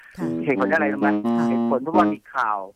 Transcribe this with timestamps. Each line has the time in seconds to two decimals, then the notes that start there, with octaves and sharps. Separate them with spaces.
0.20 E2
0.55 G2
0.78 G#2
1.01 G#2
1.24 A#2
1.93 G#2